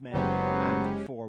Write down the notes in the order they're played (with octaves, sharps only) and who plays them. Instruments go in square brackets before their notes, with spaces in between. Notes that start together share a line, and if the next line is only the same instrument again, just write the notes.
[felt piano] F#1 [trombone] F#3 [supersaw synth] G#3 C#4 G4 [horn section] B3 C5